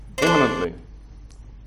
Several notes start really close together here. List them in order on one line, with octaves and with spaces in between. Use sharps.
C5 D4 A4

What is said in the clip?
imminently.